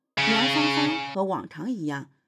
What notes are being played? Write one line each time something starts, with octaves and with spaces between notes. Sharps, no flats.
C#3